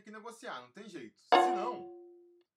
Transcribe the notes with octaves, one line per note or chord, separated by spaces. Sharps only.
F4 C#5 F#5